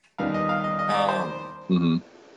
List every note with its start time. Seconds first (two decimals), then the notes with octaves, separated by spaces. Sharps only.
0.18 D#2 D#3 G3 B3 D#4 F5
0.34 D#5
0.49 F5
0.64 D#5
0.79 D#5
0.94 D5
1.09 C5